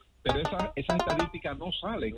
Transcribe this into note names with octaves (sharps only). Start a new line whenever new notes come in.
C#4
D4
D#4
E4
F4
E4
D4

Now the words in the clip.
pero esas, esas estadísticas no salen.